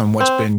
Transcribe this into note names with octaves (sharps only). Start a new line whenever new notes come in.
C4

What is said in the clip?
and what's been